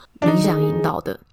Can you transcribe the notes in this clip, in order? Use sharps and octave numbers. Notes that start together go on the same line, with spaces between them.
D4
D#3 D#4
G#4
G#4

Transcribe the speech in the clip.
冥想引导的。